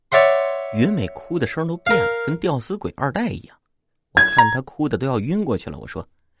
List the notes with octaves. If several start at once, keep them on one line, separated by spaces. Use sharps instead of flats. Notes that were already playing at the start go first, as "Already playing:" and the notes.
C#5 D5 E5 F#5 C6
A#4 F5
G#6
A#5